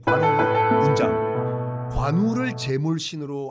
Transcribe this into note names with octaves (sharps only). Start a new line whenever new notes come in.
A2 B4
A4
A2 B4
A4
A3
A3
B2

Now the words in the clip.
관우 운장. 관우를 재물신으로